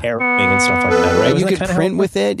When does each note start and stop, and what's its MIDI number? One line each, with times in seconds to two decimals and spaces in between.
0.20 1.21 59
0.20 0.90 97
0.90 1.32 41
0.90 1.32 69
0.90 1.32 71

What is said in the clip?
by arrowing and stuff like that, right? you Wasn't could print it with it.